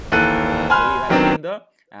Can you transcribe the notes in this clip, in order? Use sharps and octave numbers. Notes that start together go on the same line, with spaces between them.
D#2 E3 A4 F#6 D#7
G#5 B5 C6 F6 F#6
D#3 F#3 B3 C4 D4